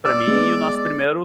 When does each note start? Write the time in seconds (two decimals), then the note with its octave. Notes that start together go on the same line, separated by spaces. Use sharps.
0.05 D5 D6 E6
0.27 G#3 B3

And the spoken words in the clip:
para mim. O nosso primeiro